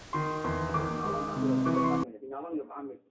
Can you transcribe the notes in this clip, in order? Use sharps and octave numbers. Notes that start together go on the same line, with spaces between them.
D#3 C6
E2 C6
D#3 D6
G#3
C3
E3 D6
C#6
C6